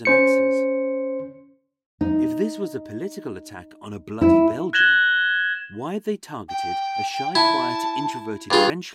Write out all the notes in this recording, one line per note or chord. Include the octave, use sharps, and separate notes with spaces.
C#4 C5 C#7
D#4
E4
F#6 G#6 A#6 E7 F#7 G7
G5
E4 A5
G2 F4 G#4